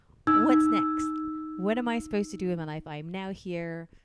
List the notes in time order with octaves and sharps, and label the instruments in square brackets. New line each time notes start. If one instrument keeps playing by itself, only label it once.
[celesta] D#4 E6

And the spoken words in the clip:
What's next? What am I supposed to do in my life? I'm now here.